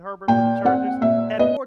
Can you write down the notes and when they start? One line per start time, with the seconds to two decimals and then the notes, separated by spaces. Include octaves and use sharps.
0.28 A#2 G5
0.65 C4 F#5
1.01 A#2 E5
1.39 B3 D#5